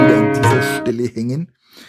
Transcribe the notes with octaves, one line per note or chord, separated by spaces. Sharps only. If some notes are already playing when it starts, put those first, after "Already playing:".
Already playing: C#3 D#4
A#2
C#3